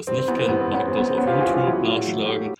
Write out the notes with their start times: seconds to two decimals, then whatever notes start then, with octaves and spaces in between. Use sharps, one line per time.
0.07 G2 C4
0.18 C4
0.28 E3 B3
0.38 C4
0.48 G2 B3
0.61 C4
0.68 G2
0.74 B3 C#4
0.87 G2 C4
0.97 B3
1.08 G#3 C4
1.17 B3 C#4
1.27 E3 F4 G4
1.40 F#4 G#4
1.47 G2
1.54 F4 G4
1.67 F#3 E4 F#4
1.87 A2
2.07 F#3
2.26 A3 G4
2.36 F#4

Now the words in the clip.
es nicht kennt, mag das auf YouTube nachschlagen.